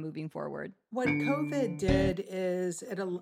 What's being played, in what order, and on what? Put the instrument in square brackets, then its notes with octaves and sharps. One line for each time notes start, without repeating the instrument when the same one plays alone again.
[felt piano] D3 C#7 D7
[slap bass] D#1 A2 [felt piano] C#4